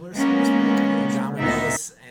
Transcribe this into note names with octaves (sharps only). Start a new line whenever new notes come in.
G#3 A#3 B3 C#4
D2 A#2 B3 D#4 E5